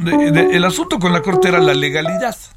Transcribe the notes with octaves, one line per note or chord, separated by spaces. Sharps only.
D4
F#4
A4
F#4
F#4
E5